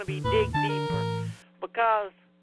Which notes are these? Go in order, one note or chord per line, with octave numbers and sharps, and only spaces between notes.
D3
D#2 A2 B4
D3 D4 A5
A#4
A2 E3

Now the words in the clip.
to be dig deeper because